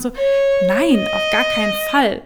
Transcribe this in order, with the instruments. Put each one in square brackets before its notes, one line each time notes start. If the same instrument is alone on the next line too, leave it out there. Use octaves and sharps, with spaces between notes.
[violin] C#5
D#5